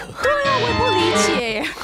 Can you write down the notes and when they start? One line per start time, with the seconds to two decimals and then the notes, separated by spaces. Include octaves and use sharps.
0.23 E6 G#6 A#6
0.46 A#2 D#5
0.68 G#2 A5
0.99 G3 A4
1.12 G#3 D6 C7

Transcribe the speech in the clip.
对啊，我也不理解，